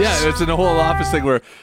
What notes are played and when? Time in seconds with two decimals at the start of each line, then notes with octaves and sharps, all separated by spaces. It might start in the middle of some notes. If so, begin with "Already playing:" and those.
Already playing: D#2 B3
0.10 E1
0.34 E1
0.60 C#3 G4
0.86 D#2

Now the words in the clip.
Yeah, it's in a whole Office thing where,